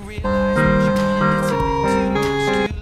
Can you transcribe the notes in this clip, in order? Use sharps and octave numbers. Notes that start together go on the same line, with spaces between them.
G2 C5
D#3 G3 A#3
G2
D#3 G3 A#3
C5
C#3 A#4
G3 C4
C#3 G#4
G3 C4